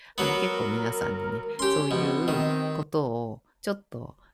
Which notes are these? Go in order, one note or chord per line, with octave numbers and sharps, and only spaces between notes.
F#3 B3 A#4
C#4 G4 C6
B2 F3
C4
D#3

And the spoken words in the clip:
あの結構皆さんにね、そういうことをちょっと